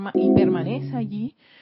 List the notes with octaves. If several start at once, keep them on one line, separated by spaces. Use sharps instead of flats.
G#3 C4 E4 F#4
C#3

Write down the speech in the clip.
y permanece allí